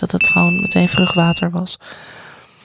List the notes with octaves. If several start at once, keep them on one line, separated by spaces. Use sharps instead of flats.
E7
F7